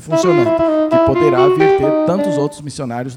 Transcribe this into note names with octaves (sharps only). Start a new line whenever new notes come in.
E4
F#4
F4
E4
E4
D#4
E4
F4
F#4
G4
D#4
D4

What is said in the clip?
funcionando, que poderá vir ter tantos outros missionários